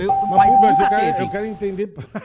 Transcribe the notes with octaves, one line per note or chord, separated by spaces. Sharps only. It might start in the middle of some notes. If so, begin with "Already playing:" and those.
G5
G5